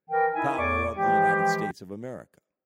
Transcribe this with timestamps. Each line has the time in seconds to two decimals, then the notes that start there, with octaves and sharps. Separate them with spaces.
0.10 E3 A#4 G5
0.34 D#4 E4 E5 G#5
0.58 E2 C#5 D5 C#6 D6
0.94 E3 F3 G#3 G4